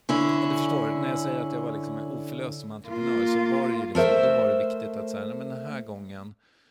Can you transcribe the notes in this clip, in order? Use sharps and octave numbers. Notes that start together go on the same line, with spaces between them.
D3 C#4 E4
A#3 F4
A3 A#4 C5 E5